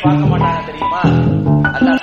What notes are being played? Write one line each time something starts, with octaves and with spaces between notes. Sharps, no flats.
D3
D#1
B5
B5
E1
G#1
D2
F#6
C4